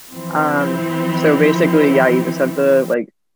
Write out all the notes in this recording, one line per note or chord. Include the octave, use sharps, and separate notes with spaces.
E3 F3 C4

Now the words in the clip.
Um, so basically, yeah, you just have to like